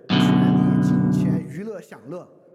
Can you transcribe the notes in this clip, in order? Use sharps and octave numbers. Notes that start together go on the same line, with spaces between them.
F#2 B2 D3